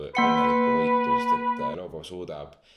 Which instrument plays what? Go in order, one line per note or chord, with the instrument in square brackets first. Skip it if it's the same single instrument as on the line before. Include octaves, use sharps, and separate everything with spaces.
[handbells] A#3 F#5 C#7 [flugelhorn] B4